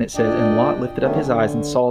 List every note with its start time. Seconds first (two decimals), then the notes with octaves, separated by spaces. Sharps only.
0.15 A#2 D4 D5 D#5 G5
1.01 D3 D#3 F#3 A3 B3 C#4
1.23 D3